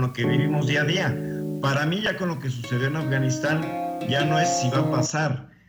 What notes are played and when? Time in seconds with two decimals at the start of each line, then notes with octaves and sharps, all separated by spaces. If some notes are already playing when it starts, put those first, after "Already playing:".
0.23 D#3 G#3 D4 F#4 A4 C#5
2.64 C#5
3.01 D#4
3.46 C#4
3.62 F3
4.01 F3
4.20 F3
4.44 C#4
4.75 D#3